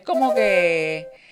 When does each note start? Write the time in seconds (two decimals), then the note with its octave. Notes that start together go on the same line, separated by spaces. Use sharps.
0.14 E5
0.21 G5
0.28 D#5
0.35 C5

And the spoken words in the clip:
Como que,